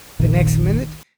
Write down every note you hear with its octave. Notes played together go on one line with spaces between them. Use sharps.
F1 A#1 A#2 D#3